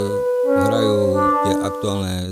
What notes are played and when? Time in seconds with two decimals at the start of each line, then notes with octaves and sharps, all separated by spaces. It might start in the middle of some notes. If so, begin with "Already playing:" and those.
Already playing: B4
0.46 C#4 C5
1.13 D4 B4